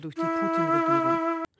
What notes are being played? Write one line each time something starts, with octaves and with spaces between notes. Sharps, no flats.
E4